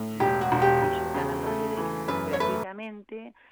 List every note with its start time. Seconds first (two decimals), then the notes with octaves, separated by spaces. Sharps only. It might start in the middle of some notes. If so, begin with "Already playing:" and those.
Already playing: A2
0.20 E1 G4
0.41 F#4
0.52 E1
0.62 G4
0.82 E1
1.14 C#3
1.46 A3
1.77 E3
2.08 F#2 B4
2.33 C#5
2.40 A3 B4